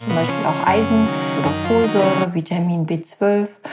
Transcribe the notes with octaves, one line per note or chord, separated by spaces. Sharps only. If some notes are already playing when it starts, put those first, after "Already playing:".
Already playing: A#2
B2 B3
C#3 F3 C#4
C#3 C#4
F#2 C#3 C#4
D#3 F#3
F#2 D#3 D#4
F3 F4
D#3 F#3 D#4
B3
C#3 C#4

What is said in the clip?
zum Beispiel auch Eisen oder Folsäure, Vitamin B12.